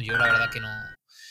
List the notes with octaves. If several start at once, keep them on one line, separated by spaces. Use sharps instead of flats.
G6
F#6
F6
A#6
F6